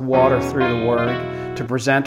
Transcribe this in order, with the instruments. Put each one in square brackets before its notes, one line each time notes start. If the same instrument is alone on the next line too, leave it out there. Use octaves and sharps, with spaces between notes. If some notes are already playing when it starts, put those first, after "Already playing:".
[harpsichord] E2 B2 F#3 [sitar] C#4 D#4
[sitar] D#4 F4
F4
E4 F#4